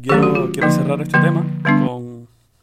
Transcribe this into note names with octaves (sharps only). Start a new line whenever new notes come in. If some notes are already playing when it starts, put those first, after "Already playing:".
D#3 F#3 A3 C#4 G4
F#4
F4
D3 F3 A#3 D#4
D3 F3 A#3
D3 G3 B3 D4